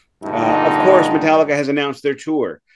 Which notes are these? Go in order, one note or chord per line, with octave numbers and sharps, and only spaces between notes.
G2 A#2 D3 G#3 D#4